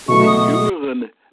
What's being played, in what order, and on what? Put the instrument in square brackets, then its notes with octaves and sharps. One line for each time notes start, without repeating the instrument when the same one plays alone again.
[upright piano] B2 F#3 A3 E4 [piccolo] C#6
[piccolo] D#6